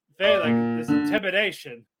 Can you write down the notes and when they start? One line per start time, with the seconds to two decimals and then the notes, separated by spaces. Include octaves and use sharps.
0.24 D5
0.43 A#2
0.88 D3